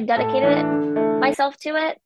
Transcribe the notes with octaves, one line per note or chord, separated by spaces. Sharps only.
A2 A4
E3 D4
D3
A3 E4